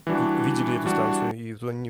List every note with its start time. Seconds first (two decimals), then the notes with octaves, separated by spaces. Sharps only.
0.07 E3 G3 D4 F#4
0.84 E3 G3 D4 F#4